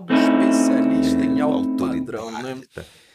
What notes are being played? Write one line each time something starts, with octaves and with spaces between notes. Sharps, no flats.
A3 C4 C#4 D#4 E4